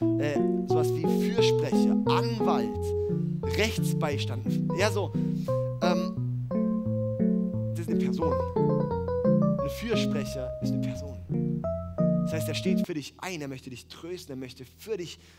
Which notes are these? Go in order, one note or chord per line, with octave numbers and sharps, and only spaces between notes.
A#2 E4
F#3 A#3 F4
A#2 F#4
F#3 A#3 G#4
B2 A4
G#3 B3 G#4
B2 A#4
G#3 B3 G#4
F2
D3 F3
F2 A4
D3 F3
G#2
D#3 F#3 B3
B4
G#2 A#4
D#3 F#3 B3
B2 C5
F#3 A3 C#5
B2
F#3 A3 C5
A2
F#3 A3
A2
F#3 A3
F2 B4
C5
B4
D3 F3 G#3 A4
C5
B4
F2 A#4
B4
D3 F3 G#3 C5
D5
C2 C#5
B2 G#3 C4 D#5
C2
B2 G#3 C4
F2
D3 F3 A#3
F2 E5
D3 F3 A#3 D#5
A2
F#3 A3